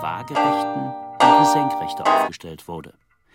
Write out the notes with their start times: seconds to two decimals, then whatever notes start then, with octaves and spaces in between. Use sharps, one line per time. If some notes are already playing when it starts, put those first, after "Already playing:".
Already playing: D#4
0.35 A#3 D4 G4
1.20 A#3 D4 G4
2.05 C3 D#3 G#3 B3